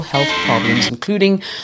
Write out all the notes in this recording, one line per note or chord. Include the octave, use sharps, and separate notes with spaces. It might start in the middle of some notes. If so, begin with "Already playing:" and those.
D#4
A4 C5
G2
G#2
G2 F#3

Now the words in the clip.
health problems, including